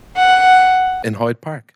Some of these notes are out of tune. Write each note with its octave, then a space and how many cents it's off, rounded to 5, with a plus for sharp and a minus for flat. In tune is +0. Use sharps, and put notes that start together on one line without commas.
F#5 +5